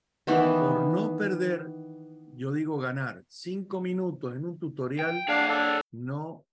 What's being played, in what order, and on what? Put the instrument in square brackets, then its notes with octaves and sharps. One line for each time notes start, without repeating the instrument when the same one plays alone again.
[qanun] D#3 E3 B3 E4
[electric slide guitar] G5
[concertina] D4 F5 [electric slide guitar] G#4 C#5 F#5
[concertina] D4 A4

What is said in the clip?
Por no perder, yo digo ganar, cinco minutos en un tutorial, no